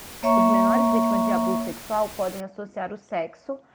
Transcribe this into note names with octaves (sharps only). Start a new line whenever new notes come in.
A#3 C#5 E5 A#5 C#6